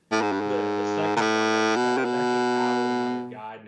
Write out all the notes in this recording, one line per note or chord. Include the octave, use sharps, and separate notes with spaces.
A2
G#2
G2
G#2
A#2
A2
B2
C3
B2